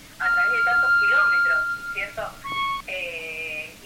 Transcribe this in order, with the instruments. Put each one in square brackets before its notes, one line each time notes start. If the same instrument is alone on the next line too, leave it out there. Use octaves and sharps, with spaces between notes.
[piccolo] F6
C#6